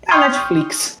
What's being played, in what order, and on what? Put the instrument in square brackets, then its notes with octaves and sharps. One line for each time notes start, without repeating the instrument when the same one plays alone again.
[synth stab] G5 C6 C#6 D#6 F6 G6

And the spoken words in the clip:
É a Netflix.